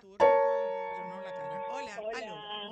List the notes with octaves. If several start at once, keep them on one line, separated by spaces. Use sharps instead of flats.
A#4 C#5 A5